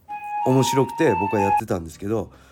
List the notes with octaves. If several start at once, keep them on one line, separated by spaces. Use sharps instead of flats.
G#5
A#5
A5
A#5
A#5
A5
G#5